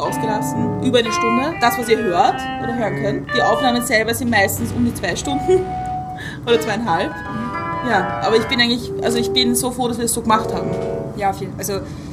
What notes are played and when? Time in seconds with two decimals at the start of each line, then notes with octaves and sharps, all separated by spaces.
0.05 D3 E3 C4 A5 A6
0.55 A2 F#3 D#4 G#4
1.06 F4
1.52 G4
1.82 G#3
2.24 C4
2.78 C#3
3.29 D5
4.08 G2
4.57 B1
5.24 F#5
6.48 D#4 A4
6.86 B4
7.11 G#5
7.25 G3
7.54 E4
7.73 D5
7.91 A#2
8.09 F#5
8.28 G3
8.40 C5
8.81 G4
10.24 F#3 A3 A#3 G4 A#4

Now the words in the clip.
ausgelassen, über eine Stunde. Das, was ihr hört oder hören könnt. Die Aufnahmen selber sind meistens um die zwei Stunden oder zweieinhalb. Ja, aber ich bin eigentlich, also ich bin so froh, dass wir es so gemacht haben. Ja, viel. Also